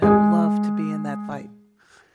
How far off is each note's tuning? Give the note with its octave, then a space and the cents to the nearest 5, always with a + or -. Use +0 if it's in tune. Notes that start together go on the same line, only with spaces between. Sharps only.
G#3 +0 G#4 +0